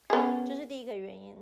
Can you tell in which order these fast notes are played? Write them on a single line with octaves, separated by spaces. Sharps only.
G#4 B3 C#4